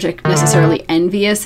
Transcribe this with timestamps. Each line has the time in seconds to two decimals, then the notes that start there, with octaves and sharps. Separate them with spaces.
0.25 D#3
0.36 A2 D3 E3 A3
0.53 D3